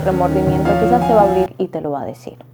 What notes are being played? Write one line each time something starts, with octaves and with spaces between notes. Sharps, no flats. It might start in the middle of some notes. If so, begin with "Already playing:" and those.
Already playing: D#2
C#4
D#3
D#2
F3 C#5 F5
F3
F3 F5 G#5
F3